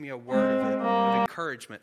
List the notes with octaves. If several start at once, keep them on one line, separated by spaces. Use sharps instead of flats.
G#3 C4
G3 A#3